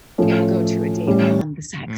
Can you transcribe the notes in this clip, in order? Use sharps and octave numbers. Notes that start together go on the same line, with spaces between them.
A2 F3 A3 C#4
A2 G3 C#4